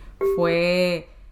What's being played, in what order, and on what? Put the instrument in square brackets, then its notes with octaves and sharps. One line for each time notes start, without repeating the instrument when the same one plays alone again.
[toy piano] G4